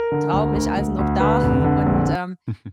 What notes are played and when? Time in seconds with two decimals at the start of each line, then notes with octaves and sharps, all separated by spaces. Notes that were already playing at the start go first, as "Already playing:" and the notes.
Already playing: A#4
0.12 D3
0.33 D2
0.55 D2
0.77 D2
0.99 D2
1.20 D3 B4
1.43 F1
1.64 D3
1.86 A#1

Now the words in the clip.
Traum ist also noch da mhm. und ähm,